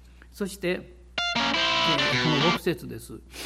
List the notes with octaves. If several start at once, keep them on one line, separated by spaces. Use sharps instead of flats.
F5
A#3 C#4
E4 C5
C4 D4
B2
E2 A#3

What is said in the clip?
そして、えー、この6節です、